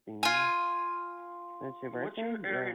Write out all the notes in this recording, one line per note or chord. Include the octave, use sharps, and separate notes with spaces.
F4 G#5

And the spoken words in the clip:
mean? That's your What's your You're area